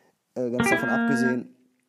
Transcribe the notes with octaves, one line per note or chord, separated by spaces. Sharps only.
A#3
G4
E4
A#3